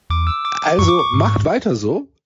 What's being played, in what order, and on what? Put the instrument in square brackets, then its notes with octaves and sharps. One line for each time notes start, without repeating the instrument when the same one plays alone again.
[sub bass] E2 [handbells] D6
[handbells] E6
D6
[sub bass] F#2 [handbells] C#6
[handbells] D6
C#6
[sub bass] G#2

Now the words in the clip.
also macht weiter so